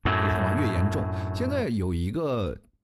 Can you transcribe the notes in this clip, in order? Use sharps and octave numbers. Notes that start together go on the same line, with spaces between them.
F#2 A2